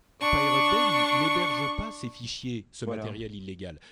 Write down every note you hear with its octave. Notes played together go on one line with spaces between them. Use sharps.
D4 C#6